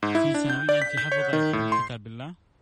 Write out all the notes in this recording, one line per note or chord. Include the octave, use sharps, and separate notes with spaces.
G#2
E4
D4
G6
D5
B6
G6
C#5
D#3
A2
C6